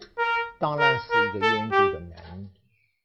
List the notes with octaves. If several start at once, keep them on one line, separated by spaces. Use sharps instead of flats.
A#4
A#4
A#4
A4
G4